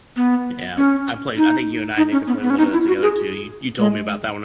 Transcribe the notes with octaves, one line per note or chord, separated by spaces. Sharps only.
B3
C#4
D#4
D#4
C#4
B3
B3
C#4
D#4
E4
F#4
G#4
G#3